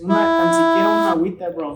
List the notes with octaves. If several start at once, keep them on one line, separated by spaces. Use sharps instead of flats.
E4